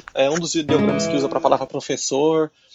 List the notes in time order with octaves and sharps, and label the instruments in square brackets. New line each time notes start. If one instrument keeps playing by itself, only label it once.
[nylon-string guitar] C#3
G#3
E3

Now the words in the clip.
é um dos ideogramas que usa para a palavra professor.